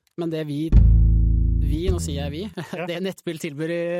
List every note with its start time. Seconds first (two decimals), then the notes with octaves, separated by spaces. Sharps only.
0.72 A1 E2
1.88 E2